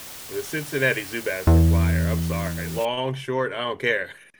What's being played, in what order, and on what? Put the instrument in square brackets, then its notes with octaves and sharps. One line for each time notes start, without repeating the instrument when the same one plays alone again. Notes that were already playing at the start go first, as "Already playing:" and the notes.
[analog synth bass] E2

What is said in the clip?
The Cincinnati Zubaz are fire. I'm sorry. Long, short, I don't care.